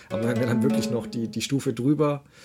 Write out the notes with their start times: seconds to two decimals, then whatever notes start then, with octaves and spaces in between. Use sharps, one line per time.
0.10 F#3
0.23 G#3
0.36 A3
0.70 F#3
0.74 G#3